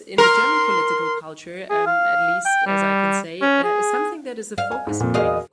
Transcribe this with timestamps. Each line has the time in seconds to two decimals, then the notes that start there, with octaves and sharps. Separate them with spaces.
0.18 A#4 C6
1.70 G#4
1.86 F5
2.45 G5
2.67 G3
3.42 C#4
3.64 G#4
4.58 F5
4.71 G#5
4.87 G#2
5.00 F2 A#2
5.14 E2 F#4 G#4 A#4 D#5 F5